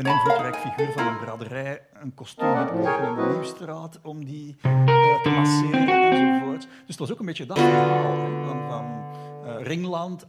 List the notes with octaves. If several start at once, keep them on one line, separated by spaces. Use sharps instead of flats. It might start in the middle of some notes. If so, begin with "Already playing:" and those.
C#5 A5 B5
A#4 F5
D#4
G#5
A4
E4 F4 A#4
A#3 C4 A#4 D#5 A5
A3 C#4 D5 F#5
A2 F3
G#4 A#4 C#5 G5 G#5
A4 A#4
F#3 C4 E4 F#4 B4 D#5
C3
A#4
D3
C4
F#4
C4
D3 B3 F4 F#4